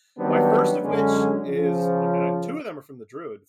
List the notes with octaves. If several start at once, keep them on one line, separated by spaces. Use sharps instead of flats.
D#3 F#3 G3 B3 C4 D4
F#2 D3 F#3 G#3 C#4
C#3 F3